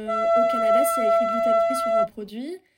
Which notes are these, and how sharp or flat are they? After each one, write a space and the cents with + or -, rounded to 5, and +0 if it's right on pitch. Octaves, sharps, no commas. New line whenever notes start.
E5 +30